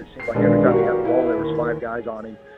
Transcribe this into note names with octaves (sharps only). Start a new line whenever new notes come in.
C7
B1 D#3 G#3 B3 D4
F#4 G4 A#4 F5
E4 B4
D#2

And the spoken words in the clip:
It seemed like every time he had the ball, there was five guys on him,